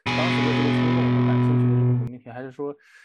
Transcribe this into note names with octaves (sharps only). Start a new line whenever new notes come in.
B2 G#4